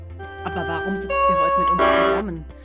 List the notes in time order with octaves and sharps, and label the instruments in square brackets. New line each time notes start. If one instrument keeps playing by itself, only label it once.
[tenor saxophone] G4
[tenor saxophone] C#5 [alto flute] C#6
[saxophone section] F#2 G3 [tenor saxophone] E4